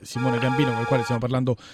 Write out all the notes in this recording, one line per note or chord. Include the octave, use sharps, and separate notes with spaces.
A#4 G#5 D6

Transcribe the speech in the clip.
Simone Gambino, con il quale stiamo parlando